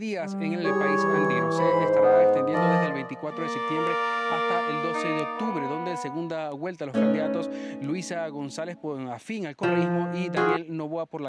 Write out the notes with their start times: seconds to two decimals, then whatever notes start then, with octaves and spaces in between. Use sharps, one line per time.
0.19 G3
0.64 G3 E4 G#4 C#5
1.00 E3
1.58 G#2 C5 B5
2.03 B3
2.54 F3 A#4 D5 D#5
3.32 A#3 D5
3.75 A#4
4.94 D#4
5.36 B3
6.94 A3 C#4 D#4 B4 C#5
9.63 F3
10.37 F4 F#4 G#4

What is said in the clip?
días en el país andino. Se estará extendiendo desde el 24 de septiembre hasta el 12 de octubre, donde en segunda vuelta los candidatos Luisa González por afín al correísmo y Daniel Novoa por la